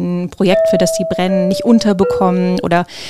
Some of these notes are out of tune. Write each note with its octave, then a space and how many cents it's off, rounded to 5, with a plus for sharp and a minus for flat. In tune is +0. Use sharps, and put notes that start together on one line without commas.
E5 -20
D5 -5
B4 -20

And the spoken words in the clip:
ein Projekt, für das sie brennen, nicht unterbekommen. Oder